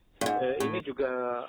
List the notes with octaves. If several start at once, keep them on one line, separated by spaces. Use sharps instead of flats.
G2
G#2
A2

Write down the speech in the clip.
uh, ini juga